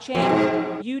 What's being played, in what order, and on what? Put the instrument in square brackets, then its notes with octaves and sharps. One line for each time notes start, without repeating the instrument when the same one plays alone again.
[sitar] F2
B2
G#2